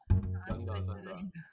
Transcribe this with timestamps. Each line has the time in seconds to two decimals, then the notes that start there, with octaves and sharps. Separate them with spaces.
0.10 F#2
0.23 F#2
0.50 F#2